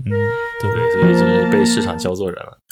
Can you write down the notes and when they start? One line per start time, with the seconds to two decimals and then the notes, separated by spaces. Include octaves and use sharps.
0.12 A#4
1.02 F3 A#3 A5